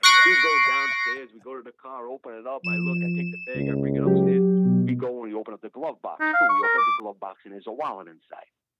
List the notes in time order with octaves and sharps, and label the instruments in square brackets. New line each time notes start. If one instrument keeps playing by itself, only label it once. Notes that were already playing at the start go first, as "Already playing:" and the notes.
[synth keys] C#6 F#6 A#6 C7 D7
[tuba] F3 [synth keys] E7
[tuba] C#2
[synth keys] F#3 G4
[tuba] B2
[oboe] D#4
F5
C#6
A#4
D6